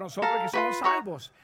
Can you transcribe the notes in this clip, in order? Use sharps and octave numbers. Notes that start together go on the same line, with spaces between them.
A4 F5 A#5
F4 F#4 B4
F#4 C#5 A#5